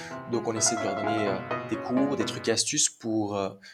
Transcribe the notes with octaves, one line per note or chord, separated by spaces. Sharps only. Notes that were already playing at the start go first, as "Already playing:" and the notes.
Already playing: E2 E3
C3
G#3
B2 E5
F5
C#4 E5
F5
E5
G#3 F5
E5
B2
B2 D#5
C#4
G#3 D5
B2